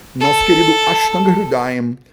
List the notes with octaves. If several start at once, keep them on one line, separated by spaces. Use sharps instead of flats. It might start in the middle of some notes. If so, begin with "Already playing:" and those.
A4 A5